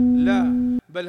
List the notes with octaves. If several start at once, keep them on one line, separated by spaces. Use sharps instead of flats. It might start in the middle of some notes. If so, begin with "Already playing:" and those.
Already playing: B3